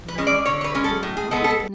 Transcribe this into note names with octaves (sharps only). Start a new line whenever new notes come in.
B4
G#3 C#4
D5
D3 C#5
C#5
B4
G#3 C#4
A4
A2
G#4
G#3 B3 A4
A4